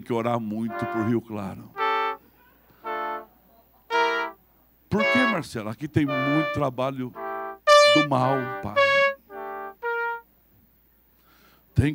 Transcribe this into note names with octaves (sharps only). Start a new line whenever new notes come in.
G3 D4 F4
C#4 G4 A4
A3 D4 F4 A4
A3 E4 G4 A#4
A3 E4 G4 C#5
A3 D4 F4 D5
A3 E4 G4
D5
G3 D4 G4
C#5
A3 D4 G4
A#4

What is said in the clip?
que orar muito por Rio Claro. Por que, Marcela? Aqui tem muito trabalho do mal, pai. Tem